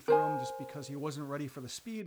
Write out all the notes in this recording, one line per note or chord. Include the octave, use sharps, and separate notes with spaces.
A#4 C5 G#5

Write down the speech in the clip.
through them just because he wasn't ready for the speed